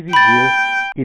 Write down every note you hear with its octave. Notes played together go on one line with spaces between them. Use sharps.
G5 B5 A6